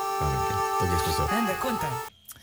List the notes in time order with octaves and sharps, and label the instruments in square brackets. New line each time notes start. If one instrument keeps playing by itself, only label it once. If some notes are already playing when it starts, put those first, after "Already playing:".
Already playing: [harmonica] G4 A4
G4 A4
F#4 G#4
F#4 G#4
G4 A4
A#4
A4